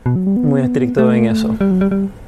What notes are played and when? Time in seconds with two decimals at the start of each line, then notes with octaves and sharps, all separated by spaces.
0.06 B2
0.16 F#3
0.27 G3
0.37 B3
0.99 A3
1.61 G3
1.71 F#3
1.81 G3
1.91 G3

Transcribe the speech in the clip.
muy estricto en eso.